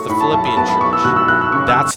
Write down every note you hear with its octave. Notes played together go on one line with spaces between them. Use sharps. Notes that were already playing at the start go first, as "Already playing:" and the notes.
Already playing: F#3 A3 C#6
A2 B5
A5
B1 A5
B5
B3 A5
B5
B1 C#6
E6
B2 F#6
E6
B1 F#6
E6
C#3 C#6
E6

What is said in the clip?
the Philippian church. That's